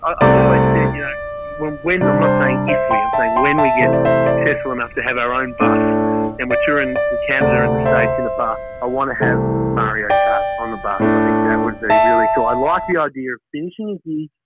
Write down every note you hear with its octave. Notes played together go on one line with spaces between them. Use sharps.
C2 C3 A3 C4 D5
C3 G3 D4 D5
C5
D5
C5 E5
G5 C6
E5 A5
G5 C6
E5 A5
C3 E3 A3 C4 E5
D5
C5 E5
D5
A2 A3 D4
D5
D5
D2 C3 A3 D5
C5 E5
C2 C3 E3 A3
D5 G5
A2 A3 D4
E5 A5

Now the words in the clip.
I, I've always said, you know, when, when I'm not saying if we, I'm saying when we get successful enough to have our own bus and we're touring Canada and the States in a bus, I want to have Mario Kart on the bus. I think that would be really cool. I like the idea of finishing a gig,